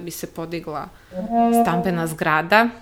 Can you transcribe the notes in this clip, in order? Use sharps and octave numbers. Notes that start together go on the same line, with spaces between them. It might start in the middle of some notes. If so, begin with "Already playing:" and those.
F#3
A3
A#3